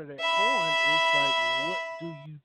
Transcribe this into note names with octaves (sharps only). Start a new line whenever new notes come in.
E5 B5